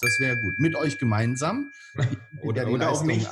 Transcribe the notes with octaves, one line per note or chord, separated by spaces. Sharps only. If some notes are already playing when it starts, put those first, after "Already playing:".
G#6 D7